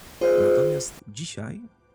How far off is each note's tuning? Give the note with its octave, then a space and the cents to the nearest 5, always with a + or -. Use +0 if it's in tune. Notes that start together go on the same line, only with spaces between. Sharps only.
F4 +15 G#4 +0 C5 -20